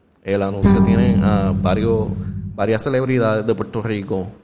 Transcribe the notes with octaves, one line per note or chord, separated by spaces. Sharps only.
G#1 F#2 D3 G3